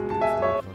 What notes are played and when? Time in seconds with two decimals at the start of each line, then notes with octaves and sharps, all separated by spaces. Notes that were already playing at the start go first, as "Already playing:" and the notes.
Already playing: C#2 B2 G#3
0.10 A5
0.21 E5 G#5
0.42 C#5 E5